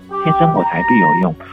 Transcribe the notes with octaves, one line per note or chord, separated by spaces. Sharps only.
G4
A#5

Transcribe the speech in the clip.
天生我材必有用。